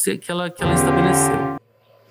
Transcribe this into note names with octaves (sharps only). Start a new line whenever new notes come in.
E2 D3 C#4 F4 G4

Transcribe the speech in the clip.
que ela, que ela estabeleceu.